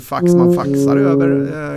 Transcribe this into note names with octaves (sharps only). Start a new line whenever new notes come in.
F3
C#3